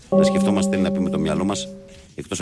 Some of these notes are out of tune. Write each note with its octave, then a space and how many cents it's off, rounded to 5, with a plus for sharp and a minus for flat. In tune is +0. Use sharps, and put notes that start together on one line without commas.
G3 -5 G4 +0 C#5 +0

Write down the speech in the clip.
να σκεφτόμαστε θέλει να πει με το μυαλό μας. Εκτός